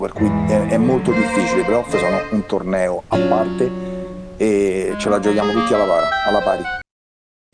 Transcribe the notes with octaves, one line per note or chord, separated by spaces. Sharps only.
E2 G#2 E3
D3 F#3
A#3 C5
D3 C5 D#5
F#3 C#4 D4 F4
G#3
A#3
F#3
G#4
A#3
E5
E5
G5
C5
F#5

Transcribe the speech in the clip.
per cui è, è molto difficile. I playoff sono un torneo a parte e ce la giochiamo tutti alla, para, alla pari.